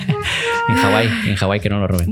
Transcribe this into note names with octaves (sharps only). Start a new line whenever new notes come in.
G#4
A#4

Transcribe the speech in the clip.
en Hawái, en Hawái que no lo roben.